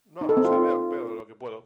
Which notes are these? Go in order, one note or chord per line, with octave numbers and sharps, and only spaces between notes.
D#4
A4
C4
F4